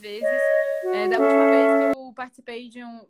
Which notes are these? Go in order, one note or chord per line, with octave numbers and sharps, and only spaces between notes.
C#5 D#5
F#4
C#4 A4 E5